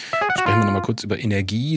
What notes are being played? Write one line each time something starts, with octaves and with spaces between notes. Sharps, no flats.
E5
G#4
F#5
F#4
F4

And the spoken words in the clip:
Sprechen wir nochmal kurz über Energie.